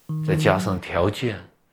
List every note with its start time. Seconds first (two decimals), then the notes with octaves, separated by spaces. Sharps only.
0.09 D#3
0.28 D#3
0.48 F#3